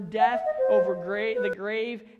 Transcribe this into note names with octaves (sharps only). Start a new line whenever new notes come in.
F#5
E5
D#5
C5
B4